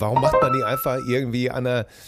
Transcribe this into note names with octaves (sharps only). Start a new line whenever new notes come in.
A#5
D#5
C5
E6